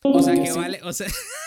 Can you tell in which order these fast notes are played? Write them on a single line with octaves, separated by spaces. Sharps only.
C#4 C4 F4